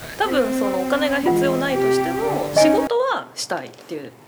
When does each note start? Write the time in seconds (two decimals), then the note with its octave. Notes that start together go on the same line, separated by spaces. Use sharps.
0.25 C4
1.26 E3 G#3 F4 F#5
1.70 C3 G4
2.20 D3
2.57 C#4 D#4 D#5 G#5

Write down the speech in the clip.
多分そのお金が必要ないとしても仕事はしたいっていう